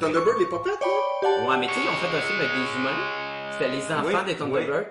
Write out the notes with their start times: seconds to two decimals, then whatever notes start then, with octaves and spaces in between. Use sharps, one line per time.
0.17 C#6
0.81 C#5 D5 G5 B5
1.22 G4 D5 F#5 A5
1.69 G#3 C#5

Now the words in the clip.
Thunderbird, les popettes, là? Ouais, mais tu sais, ils ont fait un film avec des humains. C'était les enfants Oui, des Thunderbirds.